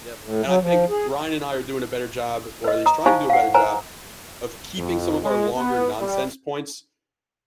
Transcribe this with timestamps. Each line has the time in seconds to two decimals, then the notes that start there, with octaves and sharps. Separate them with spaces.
0.22 A2
0.46 F#3
0.61 F3
0.90 G#4
2.64 B4 D#5
2.86 A#5 D#6
3.06 D#4 E4 C5 F5 G#5 C#6
3.30 F5 F#5
3.54 B4 C5 G#5 A#5
4.78 F2
5.23 G#3
5.56 B3
5.99 G3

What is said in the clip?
Yep. And I think Ryan and I are doing a better job, or at least trying to do a better job, of keeping some of our longer nonsense points